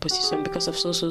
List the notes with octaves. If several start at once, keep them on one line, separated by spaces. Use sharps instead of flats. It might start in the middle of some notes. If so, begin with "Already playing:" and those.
F#4
G#4
G4